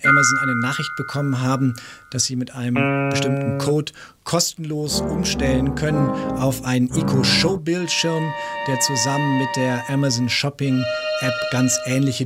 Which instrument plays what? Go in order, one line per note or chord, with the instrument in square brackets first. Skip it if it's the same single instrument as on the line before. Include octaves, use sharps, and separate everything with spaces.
[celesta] D#6 F6 F#6 C7
[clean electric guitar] C#3
[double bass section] D2 F3 G3 A3 A#3
C#2 D3 A#3 B3
D#3 G3 G#3 C4
A#1
[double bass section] C#2 A2 [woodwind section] G3
[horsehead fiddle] D5 A#5
[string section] D#5 F6